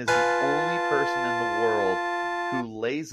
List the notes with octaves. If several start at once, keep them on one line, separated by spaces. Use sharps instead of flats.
F4 B4 F5 G#5 A5